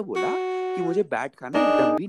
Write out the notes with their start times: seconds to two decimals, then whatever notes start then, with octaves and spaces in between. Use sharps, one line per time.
0.16 F#4
1.54 D4 D#4 G#4 A#4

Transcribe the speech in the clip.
बोला कि मुझे बैट खाना एकदम भी